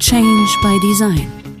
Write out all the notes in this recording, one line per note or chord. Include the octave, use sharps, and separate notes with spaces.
C#6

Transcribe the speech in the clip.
Change by Design,